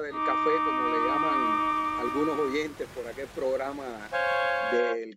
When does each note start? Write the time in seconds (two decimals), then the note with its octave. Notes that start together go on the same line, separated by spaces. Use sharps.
0.13 D#4 D6
4.13 C5 C#5 F5 G#5 C#6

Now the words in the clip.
del café, como le llaman algunos oyentes por aquel programa del